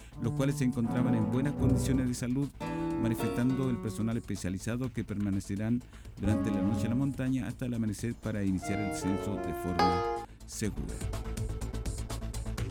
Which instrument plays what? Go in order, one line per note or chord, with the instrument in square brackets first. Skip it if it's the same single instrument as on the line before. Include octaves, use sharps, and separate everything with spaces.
[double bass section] D3
A#2 E3 A3 B3 C#4
B1 E2 G2 B2 G3
[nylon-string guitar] E2 E3 D4
C#4 F4 A#4 E5
F#3
[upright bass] G2 [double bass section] G#3 C#4
[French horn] D#3 [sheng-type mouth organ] F5
[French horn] F#2 [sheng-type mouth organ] A4
[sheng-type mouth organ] F4
[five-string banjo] G#4 [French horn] A#4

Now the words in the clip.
los cuales se encontraban en buenas condiciones de salud, manifestando el personal especializado que permanecerán durante la noche en la montaña hasta el amanecer para iniciar el descenso de forma segura.